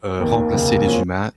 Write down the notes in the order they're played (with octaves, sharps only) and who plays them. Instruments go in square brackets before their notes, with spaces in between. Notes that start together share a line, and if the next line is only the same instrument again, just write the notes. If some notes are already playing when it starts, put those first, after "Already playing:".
[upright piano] F1 D#2 D#3 [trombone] A#3
[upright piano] F1 D#2 C#3
F3 G#3 C#4